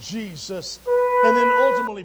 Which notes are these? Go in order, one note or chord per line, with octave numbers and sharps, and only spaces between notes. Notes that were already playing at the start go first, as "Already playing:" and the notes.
B4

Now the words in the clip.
Jesus and then ultimately